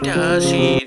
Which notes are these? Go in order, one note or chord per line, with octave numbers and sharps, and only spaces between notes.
C#3
F3
F3
C#3
C3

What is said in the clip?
त्यासी